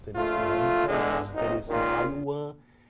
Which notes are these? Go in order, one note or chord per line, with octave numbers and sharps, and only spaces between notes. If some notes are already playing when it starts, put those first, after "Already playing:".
A#1 A3 F4
E2 D3 G#3
B1 C3 D#4
C#2 A#2 D#3 F4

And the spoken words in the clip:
interesses em Hong Kong, os interesses em Taiwan,